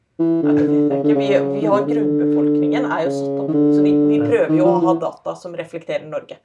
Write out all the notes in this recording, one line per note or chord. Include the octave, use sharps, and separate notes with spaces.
E3
D3
D3
C#3
D3
C#3
D#3
C3
C#3
D3
C#3
D#3
D3
D#3
F3
E3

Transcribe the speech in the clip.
ja, det vet jeg ikke. Vi, vi har grunnbefolkningen er jo satt opp. Så de, vi prøver jo å ha data som reflekterer Norge.